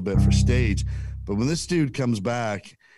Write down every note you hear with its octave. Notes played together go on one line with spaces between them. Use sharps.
C2 G2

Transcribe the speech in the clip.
bit for stage. But when this dude comes back,